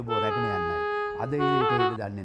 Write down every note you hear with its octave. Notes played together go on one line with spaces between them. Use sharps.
A4
G#4
F#4
A4
G#4
F#4